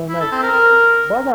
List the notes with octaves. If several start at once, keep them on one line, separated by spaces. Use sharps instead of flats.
E4
A4
C4
A#4